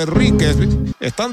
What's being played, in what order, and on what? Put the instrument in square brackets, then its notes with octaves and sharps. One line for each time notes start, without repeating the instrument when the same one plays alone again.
[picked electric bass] D1 C#2 G#3 C4